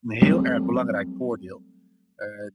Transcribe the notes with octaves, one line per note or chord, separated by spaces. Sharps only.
F#3 G3 A3 C4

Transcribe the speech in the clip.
een heel erg belangrijk voordeel. Uh,